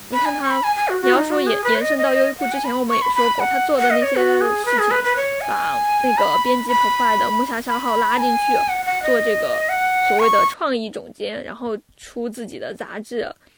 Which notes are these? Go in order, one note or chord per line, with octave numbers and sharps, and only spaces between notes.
B5
G#5
C#6
B5
G#5
G#5
F#4
F#4
D#4
F#4
G#4
B4
C#5
D#5
D#5
D#5
F#5
G#5
B5
C#6
B5
B5
F#5
F#5
D#5
C#5
F#4
G#4
B4
G#4
B4
B4
C#5
G#5
B5
B5
B5
G#5
F#5
F#5
D#5
F#5
C#6